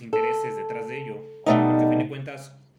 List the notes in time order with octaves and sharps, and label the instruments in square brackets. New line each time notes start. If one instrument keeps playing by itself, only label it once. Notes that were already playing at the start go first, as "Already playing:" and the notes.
[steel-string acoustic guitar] A4
B2 F#3 G3 A3 B3 D#4